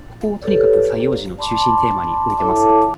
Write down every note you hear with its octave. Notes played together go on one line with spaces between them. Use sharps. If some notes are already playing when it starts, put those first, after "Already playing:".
G4 A4 B4 C#5 D5
D5 A5 B5 C6 D6
E4 A4 C#5 E5 A5 D6